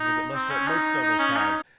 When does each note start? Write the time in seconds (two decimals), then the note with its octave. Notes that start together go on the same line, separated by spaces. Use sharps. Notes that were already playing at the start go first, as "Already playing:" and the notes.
Already playing: D#4
0.34 C4
0.50 C#4
0.68 D#4
1.02 D#4
1.19 C#4
1.37 D#4